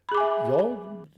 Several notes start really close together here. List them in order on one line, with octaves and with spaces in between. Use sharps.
B5 G#4 D6 G#5 E5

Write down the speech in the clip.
jag